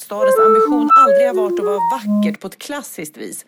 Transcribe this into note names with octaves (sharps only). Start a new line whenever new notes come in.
C5
A4
D4
E6
C#5
F#4
F4
G#4
A#5
G#3